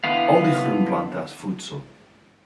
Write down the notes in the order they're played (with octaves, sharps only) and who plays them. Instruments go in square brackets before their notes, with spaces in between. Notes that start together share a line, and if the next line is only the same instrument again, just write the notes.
[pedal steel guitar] D3 E3 B3 F5